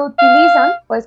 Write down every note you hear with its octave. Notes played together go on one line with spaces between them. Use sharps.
F5